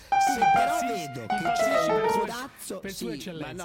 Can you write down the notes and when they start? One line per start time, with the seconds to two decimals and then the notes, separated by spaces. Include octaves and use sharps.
0.12 G5
0.27 F#5
0.42 G5
0.56 F5
1.30 F#5
1.45 F5
1.59 E5
1.71 E5
1.74 D#5
1.89 A4
2.04 A#4